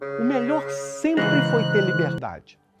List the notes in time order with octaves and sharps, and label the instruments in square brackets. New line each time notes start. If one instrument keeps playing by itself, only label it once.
[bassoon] C#3
[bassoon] G#2 [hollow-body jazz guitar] C#3 E3 G#3 [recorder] F#6